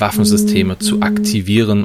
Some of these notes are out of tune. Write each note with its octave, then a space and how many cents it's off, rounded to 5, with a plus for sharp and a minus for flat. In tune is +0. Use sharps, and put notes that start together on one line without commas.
G#3 +15
G#3 +15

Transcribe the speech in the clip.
Waffensysteme zu aktivieren